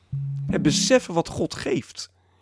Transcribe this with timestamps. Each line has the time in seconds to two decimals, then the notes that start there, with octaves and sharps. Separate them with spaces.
0.13 C#3
0.49 F3 G#3 C#4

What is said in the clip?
Het beseffen wat God geeft.